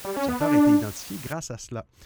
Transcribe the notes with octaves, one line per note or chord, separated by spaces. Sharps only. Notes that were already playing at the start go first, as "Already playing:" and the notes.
G3
C#4
B3
D4